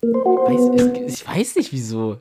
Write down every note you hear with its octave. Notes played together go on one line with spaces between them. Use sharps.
A#3
C5
F#4
C5
B3